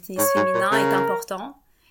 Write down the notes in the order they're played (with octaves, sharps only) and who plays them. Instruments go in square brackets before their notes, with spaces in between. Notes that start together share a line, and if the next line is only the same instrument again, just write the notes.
[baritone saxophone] G#2 [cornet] C#5
[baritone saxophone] G#2
A#2
[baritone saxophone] C#3 [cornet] A#4